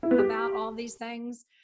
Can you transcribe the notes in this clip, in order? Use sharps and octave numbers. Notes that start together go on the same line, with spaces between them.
E4
B3
G4